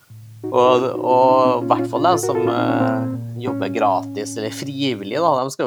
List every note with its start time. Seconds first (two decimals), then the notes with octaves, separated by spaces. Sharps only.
0.10 A2
0.43 A2 D#4 F#4
0.55 F#4 A#4
0.66 D#4 F#4
0.77 A#2 C#4 F4
0.94 D#4 F#4
1.11 A#2 C#4 F4
1.22 C#4
1.28 C4 D#4
1.45 A#2 C4 D#4
1.61 C#4 F4
1.72 D#4
1.79 A#2 C#4 F4
1.95 C#4 F4
2.12 A2 F4 A4
2.23 F#4 A#4
2.35 F4 A4
2.45 A#2 C#4 F4
2.57 C4 D#4
2.68 C#4
2.79 A#2 C4
3.13 A#2
3.47 A2 C#4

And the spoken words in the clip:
Og, og i hvert fall de som uh, jobber gratis eller frivillig, da, de skal